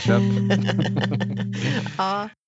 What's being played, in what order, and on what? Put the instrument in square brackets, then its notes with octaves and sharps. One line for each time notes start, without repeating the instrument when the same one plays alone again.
[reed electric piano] A#2 G3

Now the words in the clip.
köp. ja,